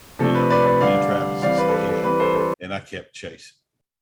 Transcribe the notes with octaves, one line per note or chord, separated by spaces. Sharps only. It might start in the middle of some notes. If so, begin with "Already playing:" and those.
C3 F3 A3 D4 A4
B4
B4 D5
B4 D5
D3 G3 D4 D5 F5
E3 G3 C4 D5 F5
B4 D5
A4
B4
A4
E3 G3 C4 B4
A4 C5
A4 C5